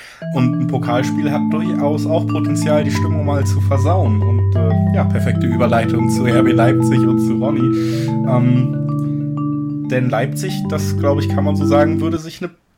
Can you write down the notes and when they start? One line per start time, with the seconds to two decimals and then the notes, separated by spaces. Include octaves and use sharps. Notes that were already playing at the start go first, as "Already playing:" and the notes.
0.22 E3
0.37 D4
0.54 E3
0.69 A2
0.85 D4
1.01 A3
1.17 D4
1.34 A3
1.50 E3
1.65 D4
1.82 A2
1.98 D4
2.13 A2
2.30 D4
2.46 E3
2.62 A3
2.78 G2
2.95 G2
3.11 G2
3.26 G2
3.43 G2
3.59 G2
3.75 G2
3.91 G2
4.06 G2
4.23 G2
4.39 G2
4.56 E3
4.70 G3
4.87 G2
5.03 G2
5.19 E3
5.35 E4
5.52 A3
5.67 B2
5.84 E4
5.99 A3
6.16 B2
6.31 E4
6.47 B2
6.64 E4
6.80 A3
6.97 E4
7.11 A3
7.27 A3
7.45 E4
7.60 E4
7.76 B2
7.92 D3
8.08 A3
8.24 D3
8.41 D3
8.56 D4
8.73 D3
8.89 D4
9.05 D4
9.20 D3
9.37 D4
9.52 D3
9.70 D4
9.84 A3
10.01 D3
10.17 D3
10.33 D4
10.49 G3
10.65 G2
10.81 G2
10.98 E4
11.14 G2
11.30 G3
11.45 G3
11.61 E4
11.77 B3